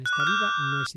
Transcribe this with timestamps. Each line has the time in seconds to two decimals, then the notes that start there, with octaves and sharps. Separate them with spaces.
0.06 F#6
0.13 D6
0.20 F6
0.27 G6